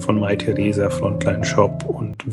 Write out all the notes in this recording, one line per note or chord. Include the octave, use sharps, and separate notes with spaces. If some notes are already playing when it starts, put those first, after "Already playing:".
Already playing: F2 D3 C5 C#5
F3 D5
C#3 C5
E2 C5
E2 C#5
D#5
C#3 E5
E5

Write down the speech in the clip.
von MyTheresa, Frontline Shop und